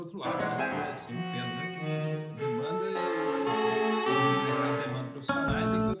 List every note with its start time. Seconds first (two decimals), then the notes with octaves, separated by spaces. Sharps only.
0.25 G#2 E3 C5 D5 B5 E6
0.39 E2 G#3 C#5 F#5
0.58 C4 G#4 C5 E5 G5 G#5
0.71 D2 A#2 F3 F#3
1.07 F3 F#4
1.79 D#3
2.39 A4
2.95 F3 C#4
3.47 A3 F#4 G#4
4.06 C3 C#4 G4
4.48 A#2
5.29 C#4
5.48 A#1 A3